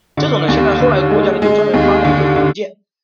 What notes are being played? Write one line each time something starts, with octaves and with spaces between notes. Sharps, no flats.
D3
D#2
D3
G#3
G#3
D#2
D3
D3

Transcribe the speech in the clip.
这种呢，现在后来国家呢就专门发了一个文件